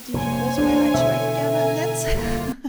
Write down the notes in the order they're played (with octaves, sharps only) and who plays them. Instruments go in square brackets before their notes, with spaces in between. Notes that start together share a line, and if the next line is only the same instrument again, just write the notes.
[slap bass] F1 G2 [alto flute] A#3 [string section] C5 C#5 G#5
[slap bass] A1 D2 [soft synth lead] D4 [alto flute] A4
[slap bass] B2 D3 E3 [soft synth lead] E5
[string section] G#5 A#5
[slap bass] G1 F2 A2 [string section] A#3 F4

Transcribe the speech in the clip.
Die große Mehrheit schweigt gerne im Netz.